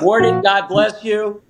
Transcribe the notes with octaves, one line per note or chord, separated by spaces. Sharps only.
A#2 F3 F#4